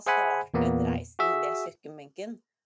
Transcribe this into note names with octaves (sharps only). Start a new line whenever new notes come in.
G#4 C5 E5 F#5 G#5 B5
E2 A#2 A#3 B3
F#4 G#4 E5 E6